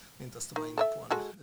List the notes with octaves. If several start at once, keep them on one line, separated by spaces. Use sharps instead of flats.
D#3
A4 A#4 E5
G#3 F#4 A4